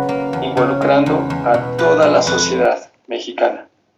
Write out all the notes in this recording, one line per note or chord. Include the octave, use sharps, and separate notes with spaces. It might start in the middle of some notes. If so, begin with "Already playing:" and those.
Already playing: C#3 F#3 B4
A#3
E2
C#3
G#3
E2
E2
B2
F3 B4
G#3
F2 B4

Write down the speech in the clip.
involucrando a toda la sociedad mexicana